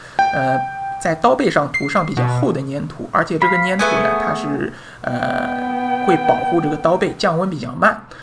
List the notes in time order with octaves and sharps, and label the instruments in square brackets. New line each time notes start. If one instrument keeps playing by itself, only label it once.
[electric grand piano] G5
[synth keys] C7
B2
[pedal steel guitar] F5 B5
[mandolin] A3 B3 G#5 [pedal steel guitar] G#4
[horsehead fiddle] B3 G5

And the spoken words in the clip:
呃，在刀背上涂上比较厚的粘土，而且这个粘土呢，它是呃。会保护这个刀背降温比较慢。